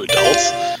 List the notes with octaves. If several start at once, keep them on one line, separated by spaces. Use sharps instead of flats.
D5
G4
F4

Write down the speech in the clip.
adults,